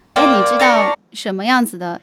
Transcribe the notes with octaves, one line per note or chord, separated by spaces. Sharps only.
A#3 C5 D5 G5
D4 A#5 C#6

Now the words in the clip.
哎，你知道什么样子的？